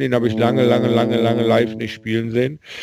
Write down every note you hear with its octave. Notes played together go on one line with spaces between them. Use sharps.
A2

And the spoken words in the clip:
Den habe ich lange, lange, lange, lange live nicht spielen sehen.